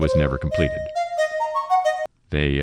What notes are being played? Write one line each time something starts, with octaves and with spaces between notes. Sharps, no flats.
C#5
C5
D#5
F5
D#5
A#5
C#6
F#5
D#5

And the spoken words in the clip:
was never completed. They